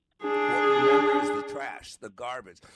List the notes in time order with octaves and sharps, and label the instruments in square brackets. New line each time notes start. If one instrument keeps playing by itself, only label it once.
[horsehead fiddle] D4 G#4